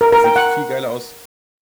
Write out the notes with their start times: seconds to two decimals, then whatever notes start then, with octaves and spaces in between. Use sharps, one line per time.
0.01 A#4
0.13 A#4
0.24 G5
0.36 F#5